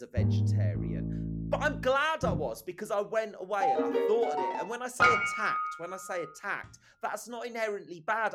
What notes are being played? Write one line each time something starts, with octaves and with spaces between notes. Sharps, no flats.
G#2 G3 A#3
A1
G1 F3
G5 G#5
C#4 A#4 D#5
C#4 G4 A#4 C#5
A4 F#5
F#4 A#5
E5 A5
D#6 F6 C#7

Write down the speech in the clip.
a vegetarian. But I'm glad I was because I went away and I thought of it. And when I say attacked, when I say attacked, that's not inherently bad.